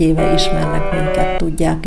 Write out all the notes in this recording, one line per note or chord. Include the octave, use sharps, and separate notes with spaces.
G3 F#4
G3
A3 B4
G3
F#3 C#5
D5
F#5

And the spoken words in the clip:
éve ismernek minket, tudják,